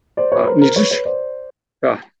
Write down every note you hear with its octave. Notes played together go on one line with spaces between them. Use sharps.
C5 D5
B4 C#5
B4
A#4 C5
A#4 C5
B4 C#5
B4 C#5
C5 D5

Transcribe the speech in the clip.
啊，你支持，是吧？